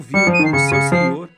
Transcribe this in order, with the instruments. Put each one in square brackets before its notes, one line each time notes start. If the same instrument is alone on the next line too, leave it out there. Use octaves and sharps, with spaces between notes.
[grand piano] G3 [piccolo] C#7
[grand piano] F3
[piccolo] D#7
[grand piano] D#3
[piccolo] C7
[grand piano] C#3 [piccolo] C#7
[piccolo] D#7
[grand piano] C#3 [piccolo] C#7
[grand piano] F3 [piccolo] C7